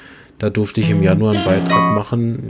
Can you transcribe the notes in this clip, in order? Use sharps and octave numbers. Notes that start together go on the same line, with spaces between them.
E3
E4 E5 F5
F3 C#4
D#5 B5 C#6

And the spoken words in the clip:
Da durfte ich im Januar einen Beitrag machen.